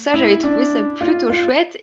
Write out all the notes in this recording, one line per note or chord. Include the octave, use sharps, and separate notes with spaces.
E4
D4
F4
F4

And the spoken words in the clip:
ça, j'avais trouvé ça plutôt chouette.